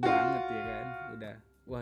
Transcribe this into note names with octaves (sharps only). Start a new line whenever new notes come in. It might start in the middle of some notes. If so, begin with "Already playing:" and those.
F4 F#4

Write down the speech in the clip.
banget ya kan? Udah wah